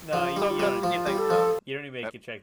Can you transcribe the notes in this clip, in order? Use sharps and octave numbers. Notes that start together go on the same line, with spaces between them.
F3 F4 A4
G3
F4
G3
F3 F4
G3
A4
F3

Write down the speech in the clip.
No, Just you, don't you cut don't, need, anything down. you don't need to make a check.